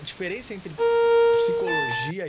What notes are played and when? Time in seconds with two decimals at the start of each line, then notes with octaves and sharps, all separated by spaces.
0.78 A#4
1.68 A5